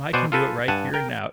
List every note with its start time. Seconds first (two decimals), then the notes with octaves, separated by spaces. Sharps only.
0.13 B2 C5 D5 F#5 G#5
0.32 F4 A4 B4 G#5
0.68 G2 F#5 G#5 A5
0.94 A#4 G5